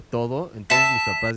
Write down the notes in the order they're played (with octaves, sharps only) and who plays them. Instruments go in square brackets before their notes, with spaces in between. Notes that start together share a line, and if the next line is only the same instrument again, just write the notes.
[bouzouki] E5 A5 [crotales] B6 E7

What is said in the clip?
todo. Entonces mis papás